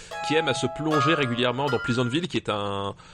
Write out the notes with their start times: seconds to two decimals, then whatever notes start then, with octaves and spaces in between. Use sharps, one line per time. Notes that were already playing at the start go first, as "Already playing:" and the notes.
0.11 E5 G#5
0.91 F4 C#5 D5 D#6
1.68 B5 F6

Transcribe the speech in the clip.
qui aime à se plonger régulièrement dans Pleasantville, qui est un